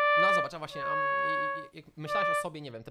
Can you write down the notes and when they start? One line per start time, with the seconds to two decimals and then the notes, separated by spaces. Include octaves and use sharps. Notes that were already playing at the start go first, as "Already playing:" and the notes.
Already playing: D5
0.73 C#5
2.08 D5